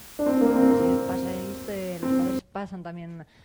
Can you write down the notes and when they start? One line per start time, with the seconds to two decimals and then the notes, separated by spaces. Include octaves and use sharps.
0.19 D4
0.26 C4
0.41 A#3
0.56 C4
0.71 C4
2.03 C4